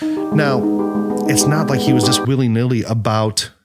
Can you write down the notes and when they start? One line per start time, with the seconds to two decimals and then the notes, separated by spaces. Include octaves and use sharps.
0.02 D#4
0.17 G4
0.32 G#3
0.47 B3
0.63 D#4
0.79 G4
0.95 G#3
1.10 B3
1.26 D#4
1.40 G4
1.57 G#3
1.72 B3
1.87 D#4
2.03 G4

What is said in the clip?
Now, it's not like he was just willy nilly about